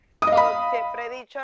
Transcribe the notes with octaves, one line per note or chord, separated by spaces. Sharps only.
D#5 F5 B5 D#6